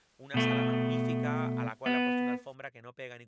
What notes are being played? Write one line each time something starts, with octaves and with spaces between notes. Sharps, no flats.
B2 A3
B3